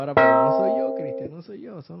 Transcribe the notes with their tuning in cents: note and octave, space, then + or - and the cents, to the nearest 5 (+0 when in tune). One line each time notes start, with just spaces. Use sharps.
C4 +30 A#4 +0 E5 -40